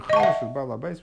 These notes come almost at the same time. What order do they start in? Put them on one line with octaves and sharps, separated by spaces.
D#5 C#6 A5 F#5 E5